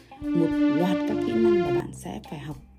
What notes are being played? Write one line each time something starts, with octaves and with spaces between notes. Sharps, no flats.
D4
F4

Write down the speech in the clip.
Một loạt các kỹ năng mà bạn sẽ phải học